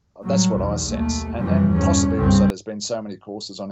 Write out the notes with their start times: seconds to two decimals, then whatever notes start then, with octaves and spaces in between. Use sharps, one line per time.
0.22 A2 F#3 G3
0.56 B1 E2
0.90 D#2 A3
1.38 F#2 C#3 E3 F3 G3
1.70 G1 E2 G#2 A3 C#4
2.15 C2 G2 A#2 C#3 G3 C4